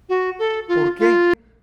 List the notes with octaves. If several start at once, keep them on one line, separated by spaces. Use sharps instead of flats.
F#4
A4
F4
F4